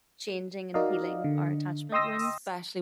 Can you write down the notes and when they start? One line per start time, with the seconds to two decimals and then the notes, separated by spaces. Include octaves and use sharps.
0.74 D#4 F#4 A#4 D5 D#5 F5
1.24 D3
1.92 D#5 G5 C6 D#6 E6 A#6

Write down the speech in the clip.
changing and healing our attachment wounds. Especially